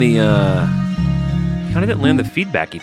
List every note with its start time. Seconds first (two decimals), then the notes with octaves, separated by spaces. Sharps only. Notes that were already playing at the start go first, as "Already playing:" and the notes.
Already playing: D#3
0.26 F#1 F2 C#3
0.62 F#3
0.98 C#2 C#3 F3
1.33 F3
1.69 A#1 G#2
2.04 C4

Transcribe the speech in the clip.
the. uh kind of didn't land the feedbacky